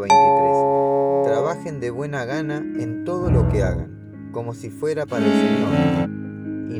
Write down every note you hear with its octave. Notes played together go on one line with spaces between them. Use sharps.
C#3 A5
B1 E2 B2
G#3 A3 C#4
F2 D3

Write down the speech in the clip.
23, trabajen de buena gana en todo lo que hagan, como si fuera para el Señor y